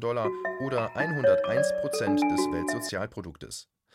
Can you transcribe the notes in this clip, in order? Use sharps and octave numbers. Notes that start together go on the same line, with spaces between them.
F#4
E5
A#5
D#4
C#5
D6
D5
A4
D4
G#5
F#4
E5